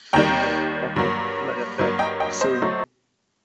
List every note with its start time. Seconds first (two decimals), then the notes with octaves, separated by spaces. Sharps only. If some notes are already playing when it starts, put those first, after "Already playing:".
0.13 D#2 D#3 G3 G5 A#5
0.96 G2 F#3 A#3
1.79 G2 F#3 A#3
1.99 D#5 G5
2.20 D#5 G5
2.41 C5 D#5
2.62 F#3 A3